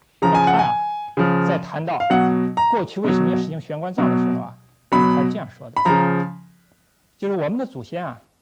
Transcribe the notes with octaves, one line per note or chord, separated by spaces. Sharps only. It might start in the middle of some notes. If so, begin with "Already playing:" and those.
C#3 F3 A#5
G#5
F#5
G#5
C#3 F3
F5
B2 F#3 F#5
A#5
B2 F#3
B2 F#3
B2 F#3 B5
B5
C#3 F3 A#5